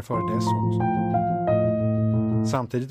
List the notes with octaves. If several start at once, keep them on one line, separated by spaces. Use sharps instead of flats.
F3 C6
A2
A2 A#5
F3
A2 G5
F3
F3 F5
F3
A2 D#5
A2
A2
A2
A2
A2